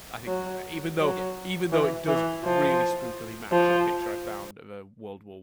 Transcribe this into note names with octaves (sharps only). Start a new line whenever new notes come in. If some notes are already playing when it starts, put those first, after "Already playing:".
F#3
F#3
E3
E3
F3
F3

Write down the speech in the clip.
I think even though Yeah. even though it does really spookily match a picture I found of a World War